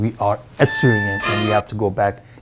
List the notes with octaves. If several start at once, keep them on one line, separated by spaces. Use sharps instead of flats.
A5
F4 D#5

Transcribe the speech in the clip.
We are Assyrian, and we have to go back